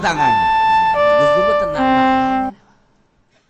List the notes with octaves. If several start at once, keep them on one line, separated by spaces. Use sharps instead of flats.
A5
D5
C4